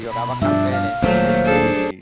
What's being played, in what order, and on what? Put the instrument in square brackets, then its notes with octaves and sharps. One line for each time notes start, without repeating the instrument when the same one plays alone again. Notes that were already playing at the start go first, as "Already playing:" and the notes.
[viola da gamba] B2 [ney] B5
[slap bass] G2 F3 [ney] D4 [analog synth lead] E5
[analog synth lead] F5
[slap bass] D#1 A#2 A#3 [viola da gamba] F#3 A3 [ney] C5
[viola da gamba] D4 G#4 A4